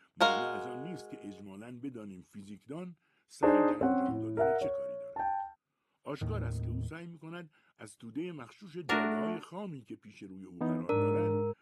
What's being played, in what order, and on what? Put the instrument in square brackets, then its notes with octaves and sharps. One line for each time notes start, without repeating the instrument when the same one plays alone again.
[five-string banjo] G#3 F#4 A#4 F5
[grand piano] D4 D#4 G#4 C5
C4 C#4 F#5
A2
A#4 E5 F#5
C#5
G5 A5
[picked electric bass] D#2 A2 D#3
[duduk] A3 [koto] D4 F#4 A#4
[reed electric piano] E3 B3 D#4
[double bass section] G#2 [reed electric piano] D4 [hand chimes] A#4